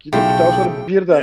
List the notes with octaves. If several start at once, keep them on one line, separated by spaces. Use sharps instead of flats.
B1 C#3 A3 E4 F4 G#4 G5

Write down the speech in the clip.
gidip daha sonra birden